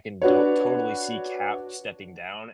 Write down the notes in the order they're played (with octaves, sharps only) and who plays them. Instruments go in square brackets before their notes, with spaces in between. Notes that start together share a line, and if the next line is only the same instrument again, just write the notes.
[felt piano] D4 F#4 B4 C#5